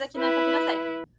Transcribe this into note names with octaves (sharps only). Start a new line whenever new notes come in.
E4 B4